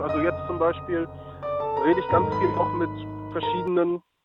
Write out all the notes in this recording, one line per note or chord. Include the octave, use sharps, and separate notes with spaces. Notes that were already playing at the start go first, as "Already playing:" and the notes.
Already playing: F#1 F2 D3
D#5 D#6
D5 D6
A4 A5
A#4 A#5
B4 B5
G#1 G#2 D#3 F#3 A3 A#4 A#5
B4 B5
B4 B5
A#4 A#5